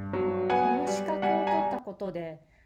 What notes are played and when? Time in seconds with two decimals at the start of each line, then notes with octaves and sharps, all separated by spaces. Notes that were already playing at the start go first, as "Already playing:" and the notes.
Already playing: G2
0.13 F#3
0.50 B3 F#5 G#5
0.87 G3
1.22 G3 F#5 G#5
1.47 G#5 A#5
1.59 G3